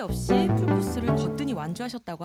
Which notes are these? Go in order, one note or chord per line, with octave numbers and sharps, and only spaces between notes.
B1
B2 G3 B3
A2
G3 D4
E2
D3 A3 C#4